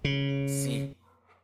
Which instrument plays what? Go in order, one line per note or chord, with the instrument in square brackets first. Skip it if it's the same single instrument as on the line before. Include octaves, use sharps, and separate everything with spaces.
[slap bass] C#3